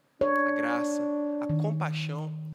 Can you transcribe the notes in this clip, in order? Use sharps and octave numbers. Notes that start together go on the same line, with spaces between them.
D4 C#5
D#3